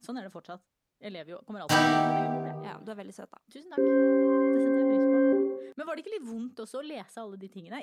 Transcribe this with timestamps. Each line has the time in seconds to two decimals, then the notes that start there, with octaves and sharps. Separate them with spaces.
1.69 D#3 B3 D#4 E4 G4
3.77 C#4 G4 C5